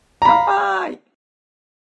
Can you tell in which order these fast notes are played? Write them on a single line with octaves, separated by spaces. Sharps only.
A#5 B5 F5